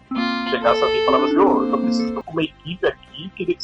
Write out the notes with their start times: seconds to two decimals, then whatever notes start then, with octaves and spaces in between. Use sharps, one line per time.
0.11 C4
0.16 A#3 F4
0.62 A4
1.08 C4
1.19 D4
1.31 D4
1.42 C4
1.54 A#3 C5
1.69 A#3
1.83 A#3
1.99 A4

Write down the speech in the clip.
Chegasse alguém e falava assim, ô, eu tô precisando, com uma equipe aqui, queria que